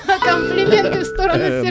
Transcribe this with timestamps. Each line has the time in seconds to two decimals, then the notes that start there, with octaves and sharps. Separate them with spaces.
0.22 C2 A4 B4 B5 F#6